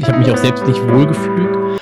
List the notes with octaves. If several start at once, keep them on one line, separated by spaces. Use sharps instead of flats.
E4
D#4
C4
A2 B3
G3
A2
G3
G3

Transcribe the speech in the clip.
Ich habe mich auch selbst nicht wohl gefühlt.